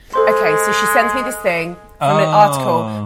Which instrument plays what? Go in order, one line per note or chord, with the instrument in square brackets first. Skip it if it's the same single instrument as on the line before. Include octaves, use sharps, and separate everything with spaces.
[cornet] G#3 [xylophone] A4 C5 C6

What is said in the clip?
Okay, so she sends me this thing from an article.